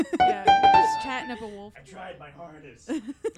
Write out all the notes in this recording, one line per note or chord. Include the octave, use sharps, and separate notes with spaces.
F#5
G5
G5
A5